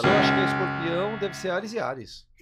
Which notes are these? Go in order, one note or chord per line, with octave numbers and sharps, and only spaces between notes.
C#2 F#2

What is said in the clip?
o seu acho que é escorpião, deve ser Ares e Ares.